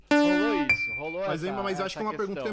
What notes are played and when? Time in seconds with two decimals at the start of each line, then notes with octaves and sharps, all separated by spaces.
0.11 D4
0.69 D7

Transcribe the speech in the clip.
Rolou isso, rolou Mas, essa, mas eu acho que é uma essa pergunta que eu